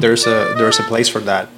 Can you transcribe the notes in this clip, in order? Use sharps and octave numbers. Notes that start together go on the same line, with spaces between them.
D5
D5
D#5
A4